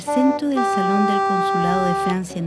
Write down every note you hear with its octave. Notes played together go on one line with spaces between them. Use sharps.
D4
G4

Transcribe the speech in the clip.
centro del Salón del Consulado de Francia en